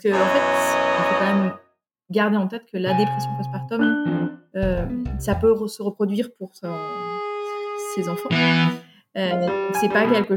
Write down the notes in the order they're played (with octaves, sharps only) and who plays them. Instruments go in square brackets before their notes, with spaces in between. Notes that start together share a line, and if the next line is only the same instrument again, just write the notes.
[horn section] F#2 B2 E3 C#5 D#5
[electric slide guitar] C3 B4 G#5
[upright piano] D4 F#6 G7
[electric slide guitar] E3 F3 C4
[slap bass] E1
D1
B3
C2
C3
E2
[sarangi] G#4
[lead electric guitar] E3 [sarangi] B3
[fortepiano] F4
G3
G#5
G3
B2